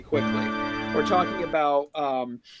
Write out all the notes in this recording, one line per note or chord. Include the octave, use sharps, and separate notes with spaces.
A2 D4 D6 G6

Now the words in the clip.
quickly. We're mm-hmm. talking about um,